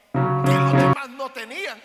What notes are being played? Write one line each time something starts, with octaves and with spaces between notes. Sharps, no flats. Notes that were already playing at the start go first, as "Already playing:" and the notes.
C#3 F#3 C#4
C#3 F#3 C#4
C#3 F#3 C#4